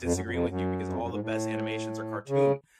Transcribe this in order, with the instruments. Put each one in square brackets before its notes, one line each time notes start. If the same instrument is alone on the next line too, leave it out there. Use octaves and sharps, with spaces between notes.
[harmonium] F2
F#2
F#2
F2
F#2
F2
F#2
G#2
A2
C#3